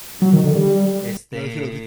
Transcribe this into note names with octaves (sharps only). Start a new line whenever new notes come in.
F#3
D#3
D3
G3